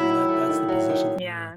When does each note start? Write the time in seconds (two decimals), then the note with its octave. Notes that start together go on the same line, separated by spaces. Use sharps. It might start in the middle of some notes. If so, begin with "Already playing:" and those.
Already playing: F#3 E4
0.08 D#3
0.29 A3
0.49 D#3
0.68 F#3
0.89 D#3